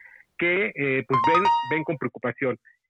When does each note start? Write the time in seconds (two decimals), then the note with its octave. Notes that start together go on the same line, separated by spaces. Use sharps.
1.14 C6
1.24 A#5
1.35 D#6
1.45 A#5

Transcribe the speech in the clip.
que eh, pues ven, ven con preocupación.